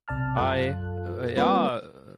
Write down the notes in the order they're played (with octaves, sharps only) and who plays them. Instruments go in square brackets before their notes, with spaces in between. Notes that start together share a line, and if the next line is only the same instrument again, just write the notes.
[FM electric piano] B1 C3 D5 A5 F6
F#2 F4 A4 F#6
G3 A#3 C4 F4 G4 B4